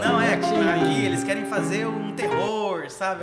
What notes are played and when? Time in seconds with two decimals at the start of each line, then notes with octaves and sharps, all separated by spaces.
0.05 C#3 F3 G#3 F4
0.43 F4
0.55 E4
0.68 F4
0.80 C#3 G3 G4
1.56 C#3 E3 G#3
2.22 G#4
2.31 C3 A#4